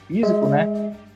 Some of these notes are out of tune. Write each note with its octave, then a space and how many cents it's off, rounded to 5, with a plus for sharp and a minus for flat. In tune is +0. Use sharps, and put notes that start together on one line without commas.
G#3 +0 E5 -35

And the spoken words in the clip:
físico, né? O